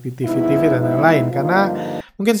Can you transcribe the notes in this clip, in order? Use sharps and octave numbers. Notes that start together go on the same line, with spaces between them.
G#2 F3 G#3 B3 D#4 E4
E4
G2 D3 F3 A#3 D#4 F4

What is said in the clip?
di TV-TV dan lain-lain. Karena mungkin